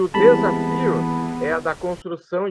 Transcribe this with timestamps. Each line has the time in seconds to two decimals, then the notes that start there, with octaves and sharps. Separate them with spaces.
0.14 E3 G3 G#3 B3 C4 A5 B5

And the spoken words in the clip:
o desafio é a da construção